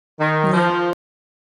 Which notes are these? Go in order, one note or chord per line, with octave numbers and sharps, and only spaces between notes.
D#3
F3